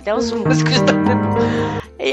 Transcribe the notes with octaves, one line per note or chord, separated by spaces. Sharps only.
A#3
D#3
G3
G#2
A#3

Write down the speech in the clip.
Até os músicos estavam bebum. E